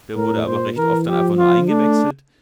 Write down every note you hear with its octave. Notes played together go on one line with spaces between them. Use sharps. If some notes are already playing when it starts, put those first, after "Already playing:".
A2 A#4
A#2 C5
E3 A#4
F3 G4
F4
A3 D4